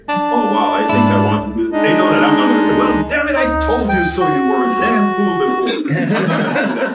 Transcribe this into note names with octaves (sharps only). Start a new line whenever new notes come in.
D4
G#2 E4
G#3 D4 D#4 D#5
D#4
G5
F#4